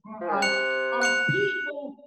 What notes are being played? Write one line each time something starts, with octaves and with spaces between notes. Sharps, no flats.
F3
D#3
C#3
C3 F#6 C#7 F7
F#6 C#7 F7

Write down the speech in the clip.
for us of people